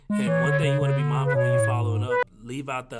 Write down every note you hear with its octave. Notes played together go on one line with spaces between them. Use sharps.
G#3
E3 C#5
D3
C#3 C#5
C#3
D3
C#3
B4
B2 C#5
A2
G#2
B4